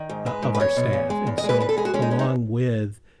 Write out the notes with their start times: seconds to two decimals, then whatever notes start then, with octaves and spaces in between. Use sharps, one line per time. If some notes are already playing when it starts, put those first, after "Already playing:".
Already playing: D#3
0.09 G#2
0.26 G#3 B4
0.42 G#2
0.55 B4
0.60 E2 C#5
0.76 B2
0.93 E2
1.10 G#3
1.27 E2
1.38 D#5
1.44 G#3
1.49 B4
1.60 E2 B4
1.69 A4
1.77 G#3 G#4
1.85 F#4
1.94 G#3 C#4
2.02 D#4
2.10 B3 C#4
2.19 D#4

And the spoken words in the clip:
uh, of our staff. And so, along with